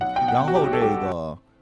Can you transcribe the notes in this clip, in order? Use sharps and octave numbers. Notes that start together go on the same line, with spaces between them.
B1 F#5
G5
B2
F#5
B2
F#4
G4
B1
A4
G3 G4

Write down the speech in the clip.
然后这个